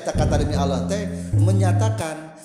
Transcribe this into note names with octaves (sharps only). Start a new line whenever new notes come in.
E1 A1 F#2 C3
F2
G#2 C#4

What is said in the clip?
eta kata demi Allah teh menyatakan